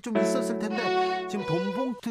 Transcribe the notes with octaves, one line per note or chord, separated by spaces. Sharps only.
F#3 A3 E4
F#4
B4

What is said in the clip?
좀 있었을 텐데 지금 돈봉투